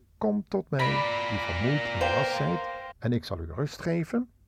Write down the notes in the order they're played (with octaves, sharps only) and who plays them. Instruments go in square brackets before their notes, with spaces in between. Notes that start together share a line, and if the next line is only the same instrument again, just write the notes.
[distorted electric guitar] A#4 D5 [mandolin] B5
[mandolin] C5 [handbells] F5 G5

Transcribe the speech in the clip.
Kom tot mij, die vermoeid en belast zijt, en ik zal u rust geven.